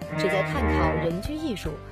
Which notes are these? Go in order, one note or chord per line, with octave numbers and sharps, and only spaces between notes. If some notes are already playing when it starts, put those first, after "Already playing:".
D#3
D#2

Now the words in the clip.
旨在探讨人居艺术，